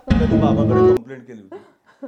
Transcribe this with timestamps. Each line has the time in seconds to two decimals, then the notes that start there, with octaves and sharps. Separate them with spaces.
0.10 F2 G#3 A#3
0.31 A2 D#3
0.69 F#3 F#4